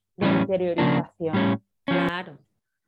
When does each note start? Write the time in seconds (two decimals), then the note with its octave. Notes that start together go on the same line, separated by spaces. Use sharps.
0.22 A2 E3 G3 C#4
0.78 C#3 F3 A#3 D4
1.33 A2 G3 C#4
1.88 F3 C#4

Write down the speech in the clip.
de interiorización. Claro.